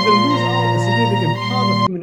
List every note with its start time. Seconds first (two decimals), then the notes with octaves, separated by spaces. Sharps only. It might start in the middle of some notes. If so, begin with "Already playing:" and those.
Already playing: A#2 F3 C6
0.36 A#5
0.86 A#5
1.37 A#2 G3 C6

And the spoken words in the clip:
will lose out a significant part of human